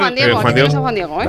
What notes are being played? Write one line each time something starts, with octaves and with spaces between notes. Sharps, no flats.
B2
A2
G2
D3